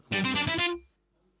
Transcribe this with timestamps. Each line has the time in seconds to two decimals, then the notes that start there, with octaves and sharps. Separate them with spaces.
0.13 G3
0.25 C4
0.35 D4
0.47 E4
0.58 F4